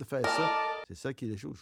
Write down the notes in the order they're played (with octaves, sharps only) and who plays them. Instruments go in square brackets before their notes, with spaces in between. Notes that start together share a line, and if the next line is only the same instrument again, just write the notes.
[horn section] A4 D#5 A5 [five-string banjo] A#4 [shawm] D5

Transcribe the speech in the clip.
de faire ça. C'est ça qui est les choses.